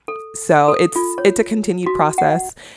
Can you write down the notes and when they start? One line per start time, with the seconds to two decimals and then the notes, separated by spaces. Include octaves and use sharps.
0.08 A4
0.68 A4
0.96 F4
1.18 C#5
1.86 F#4
2.18 F#5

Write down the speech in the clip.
So it's it's a continued process.